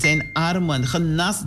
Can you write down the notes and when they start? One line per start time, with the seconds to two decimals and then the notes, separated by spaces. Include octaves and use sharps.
0.04 C7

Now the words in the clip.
zijn armen, genas